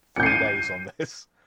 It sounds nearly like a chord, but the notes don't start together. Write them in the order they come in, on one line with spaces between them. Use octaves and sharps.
C#7 G6 C7 D#7